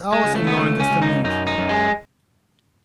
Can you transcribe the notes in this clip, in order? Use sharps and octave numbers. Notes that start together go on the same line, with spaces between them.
G#3
C#2
A3
B3
C#2 A3
C#4
C#2
D#4
F#2 D#4
D#4
F#2
G#3